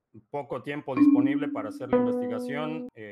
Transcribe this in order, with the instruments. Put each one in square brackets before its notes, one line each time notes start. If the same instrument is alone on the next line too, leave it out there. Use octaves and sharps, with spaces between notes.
[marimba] C#4 D4
[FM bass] B3